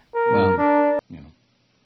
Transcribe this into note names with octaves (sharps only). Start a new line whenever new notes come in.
A#4
D4